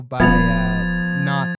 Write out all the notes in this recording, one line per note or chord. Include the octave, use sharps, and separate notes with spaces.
D#1 F3 B3 G#6 A6 F7